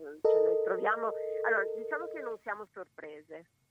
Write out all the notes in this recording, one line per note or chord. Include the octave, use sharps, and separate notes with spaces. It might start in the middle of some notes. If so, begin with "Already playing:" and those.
A4 A#4 D#5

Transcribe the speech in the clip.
cioè noi troviamo... Allora, diciamo che non siamo sorprese,